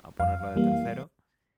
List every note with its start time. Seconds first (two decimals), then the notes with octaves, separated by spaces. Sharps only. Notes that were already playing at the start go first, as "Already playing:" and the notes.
0.19 F2 F5
0.56 E3 G3 A#3